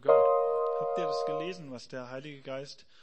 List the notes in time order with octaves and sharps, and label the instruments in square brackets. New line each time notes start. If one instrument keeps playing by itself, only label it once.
[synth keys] A#4 C#5 D#5 F5 C6 D#6